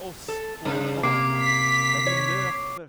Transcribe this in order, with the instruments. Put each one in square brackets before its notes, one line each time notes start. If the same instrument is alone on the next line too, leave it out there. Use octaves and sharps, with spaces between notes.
[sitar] A4
G2 C#3
[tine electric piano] C3 [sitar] A#3 [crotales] D6 C7 D7
[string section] B6
[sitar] C#5